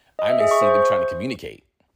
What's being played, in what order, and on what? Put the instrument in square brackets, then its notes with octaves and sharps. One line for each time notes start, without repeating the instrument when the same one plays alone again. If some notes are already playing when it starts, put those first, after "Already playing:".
[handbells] D#5
E5
G#4
C#6
C5